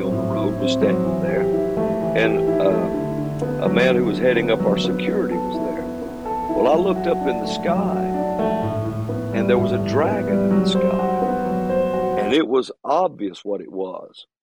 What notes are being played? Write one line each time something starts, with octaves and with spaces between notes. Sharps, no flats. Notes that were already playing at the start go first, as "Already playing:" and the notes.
Already playing: A2 F#3 C4 E4
A2
E4
C4
F#3
E3
G4
E4
A3
E3
G4
E4
A3
D3
D3
B3
F#3
D3
D3
B3
F#3
B3
B3
A4
E4
B3
B3
A4
E4
F#3
F#4
D4
A3
F#3
F#4
D4
A3
A2
A2
B3
G3
A2
A2
B3
G3
F#3
C5
F#4
B3
F#3
C5
F#4